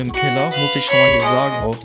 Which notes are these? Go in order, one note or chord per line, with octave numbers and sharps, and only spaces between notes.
F#4
B4 F5
C#5 B5
G#3 D#5